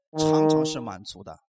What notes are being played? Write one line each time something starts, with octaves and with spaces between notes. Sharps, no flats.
D#3